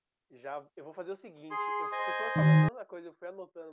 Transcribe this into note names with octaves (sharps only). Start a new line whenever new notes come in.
G#4 C6
C5 D#5 G#5
D#3